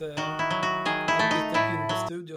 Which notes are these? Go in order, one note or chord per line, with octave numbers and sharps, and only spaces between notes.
D#3 F#4
E4
F#3
F#4
D#3 G#4
E4
A3
D#4
A2 E4
F#3